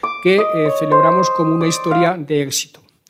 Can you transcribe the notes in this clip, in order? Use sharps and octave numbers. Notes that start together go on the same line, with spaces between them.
D6
D#5
C#5
C5
D5
F5